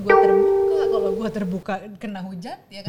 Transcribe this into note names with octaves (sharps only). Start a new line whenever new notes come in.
G4 A4 A#4